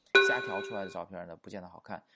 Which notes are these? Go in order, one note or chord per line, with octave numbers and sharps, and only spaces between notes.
G4 F#6